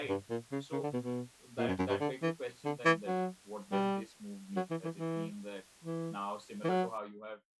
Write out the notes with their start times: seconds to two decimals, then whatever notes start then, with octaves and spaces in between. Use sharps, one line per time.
0.09 G2
0.30 A#2
0.52 C#3
0.72 C#3
0.83 D3
0.93 B2
1.05 B2
1.58 A#2
1.68 F#2
1.79 F#2
1.89 G2
2.00 D3
2.22 E3
2.65 D3
2.85 E3
3.07 F#3
3.72 G3
4.56 F#3
4.70 E3
4.85 E3
4.99 E3
5.84 E3
6.64 E3
6.69 F#3